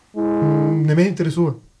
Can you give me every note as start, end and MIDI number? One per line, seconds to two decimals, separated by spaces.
0.16 0.77 56
0.16 0.83 64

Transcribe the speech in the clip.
не ме интересува.